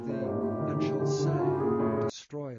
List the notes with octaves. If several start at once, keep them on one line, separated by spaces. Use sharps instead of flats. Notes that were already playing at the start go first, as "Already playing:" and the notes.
Already playing: A#2
A2 C5
G#2 G4
A#2
A2 G4
D#3
D#3
E3
D3
D3
E4
F4
C#3 F#4
G4
A#2 G#4
A2
G#4